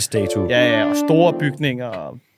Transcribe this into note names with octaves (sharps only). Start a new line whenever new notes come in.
F4 A4 C#5 D5
D4
D#3 F3 A3 C4